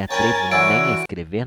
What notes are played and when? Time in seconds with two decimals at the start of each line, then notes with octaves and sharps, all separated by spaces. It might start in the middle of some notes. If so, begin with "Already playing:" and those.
0.11 A#4 C#5 G5 G#5 B5 A6
0.51 D3 E3 F#4 C#5 D7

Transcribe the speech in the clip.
atrevo nem a escrever